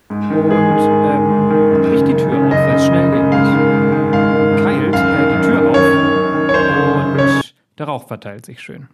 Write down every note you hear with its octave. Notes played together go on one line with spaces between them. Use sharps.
G#2
D#3
G#2 G#4
D#3
G#2
D#3
G#2
D#3
F#2
C#3
F#2
C#3
F#2 D#5
C#3
F#2
C#3
G#2 F5
D#3
G#2
D#3
G#2 F5
D#3
G#2
D#3
F#2 F5
D#3
F#2
D#3
F#2 C#5
D#3
F#2
D#3
C#5
F#2 C5
C#3
F#2
C#3 C#5